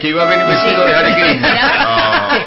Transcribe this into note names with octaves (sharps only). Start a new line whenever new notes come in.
G#3 C#4 F#4 E5
E5